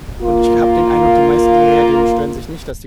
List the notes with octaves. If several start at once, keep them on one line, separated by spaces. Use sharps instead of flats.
A#3 F4